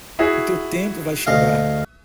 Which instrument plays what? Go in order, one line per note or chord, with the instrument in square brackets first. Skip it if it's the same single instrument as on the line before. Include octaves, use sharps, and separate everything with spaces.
[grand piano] E4 F#4 G#4
[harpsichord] D2 D#5 F5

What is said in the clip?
o teu tempo vai chegar,